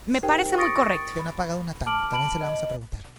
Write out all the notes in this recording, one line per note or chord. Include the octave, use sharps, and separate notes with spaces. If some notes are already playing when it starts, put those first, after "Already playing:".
D#4 G4 A#4 C5 G5
C#6 D#6 A6 A#6 C#7 D7
B5
A5 D6 F6 D7 F#7
A5 B5 D7 F#7
D#5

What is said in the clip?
Me parece muy correcto. Que no ha pagado una tanda. También se lo vamos a preguntar.